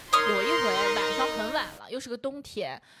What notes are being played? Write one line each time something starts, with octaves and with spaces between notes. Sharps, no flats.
D#4 A#4 C#5 C6 D#6 F6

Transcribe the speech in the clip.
有一回晚上很晚了，又是个冬天，